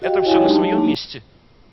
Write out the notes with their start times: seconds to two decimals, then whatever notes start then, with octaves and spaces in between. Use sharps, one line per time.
0.02 F#4 G4 D#5 F5 G5
0.25 E4 F#4 C#5 F5 G5 G#5
0.40 F#3 G#3 D4 D#4 G4
0.52 A5
0.75 A#3 D4